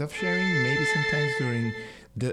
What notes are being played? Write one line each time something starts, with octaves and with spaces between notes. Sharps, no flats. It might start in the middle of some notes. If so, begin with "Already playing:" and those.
A4 A6 C7